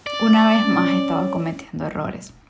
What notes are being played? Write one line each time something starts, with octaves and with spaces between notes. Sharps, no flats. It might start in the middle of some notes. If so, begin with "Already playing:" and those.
D5
C#4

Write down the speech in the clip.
Una vez más estaba cometiendo errores.